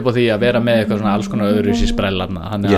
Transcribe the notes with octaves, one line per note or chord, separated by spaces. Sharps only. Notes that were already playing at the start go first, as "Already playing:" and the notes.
G3
A3
A3
G#3
G3
G#3
A#3
A#3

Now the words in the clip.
upp á því að vera með eitthvað svona alls konar öðru sér sprellarna. Þannig